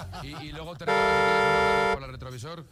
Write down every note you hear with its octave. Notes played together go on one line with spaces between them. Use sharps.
G3 A4 A#4 F5